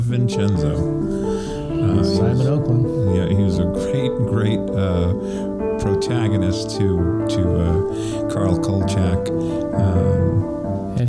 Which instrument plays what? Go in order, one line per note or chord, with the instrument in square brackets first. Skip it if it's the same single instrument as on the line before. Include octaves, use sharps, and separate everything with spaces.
[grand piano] G3
A4
D3
E4
G3
A4
D3
E4
G3
A4
D3
E4
B3
A4
G3
D4
B3
A4
G3
D4
B3
A4
G3
D4
A3
G4
A2
D4
A3
G4
A2
D4
A3
G4
A2
D4
E3
D4
G2
B3
E3
D4
G2
B3
E3
D4
G2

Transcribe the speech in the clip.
Vincenzo. Uh, Simon was- Oakland. Yeah, he was a great, great uh, protagonist to to uh, Carl Kolchak. Um, And